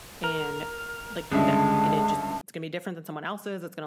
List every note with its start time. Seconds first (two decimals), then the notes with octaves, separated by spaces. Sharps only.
0.24 A#4
1.31 C#2 G2 D3 G#3 E5 A5